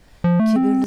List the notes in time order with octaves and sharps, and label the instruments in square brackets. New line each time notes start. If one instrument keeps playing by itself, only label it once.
[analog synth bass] F3
A3
C4